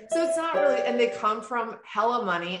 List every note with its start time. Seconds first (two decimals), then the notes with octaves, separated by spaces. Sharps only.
0.11 E5
0.54 G4 C#5 D5 G5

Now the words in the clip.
So it's not really, and they come from hella money.